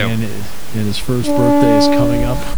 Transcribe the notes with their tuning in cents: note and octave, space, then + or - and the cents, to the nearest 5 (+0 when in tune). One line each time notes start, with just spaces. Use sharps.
D4 -35